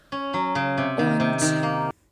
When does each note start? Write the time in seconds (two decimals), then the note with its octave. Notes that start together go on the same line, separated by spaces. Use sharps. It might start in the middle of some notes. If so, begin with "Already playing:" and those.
0.12 C#4
0.34 F#3
0.55 C#3
0.78 C3
0.99 D#3
1.20 C3
1.41 D#3
1.63 A#3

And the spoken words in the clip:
Und